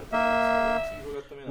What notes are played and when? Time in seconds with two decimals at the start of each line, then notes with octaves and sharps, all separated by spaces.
0.13 A#3 E5